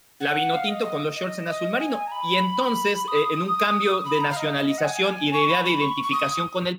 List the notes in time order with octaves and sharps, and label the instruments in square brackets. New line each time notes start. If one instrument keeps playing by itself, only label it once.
[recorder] F#5
F5
D#5
D#5
D#5
D#5
G#5
A#5
B5
D#6
B5
A#5
F5
D#5
D#5
F#5
G#5
C#6
B5
B5
C#6
C#6
D#6